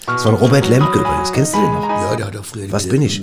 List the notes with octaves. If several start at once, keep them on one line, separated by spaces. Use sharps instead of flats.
B2 C#6 F6
B3
B2
F#3
F#3 B5 D#6
F#3
G#5 B5
F#3
D#4
G#3 G#5 B5
G#3
A#5
D#4 G#5 B5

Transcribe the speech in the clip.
Das war Robert Lemke übrigens. Kennst du den noch? Ja, der hat auch früher Was mit, bin ich?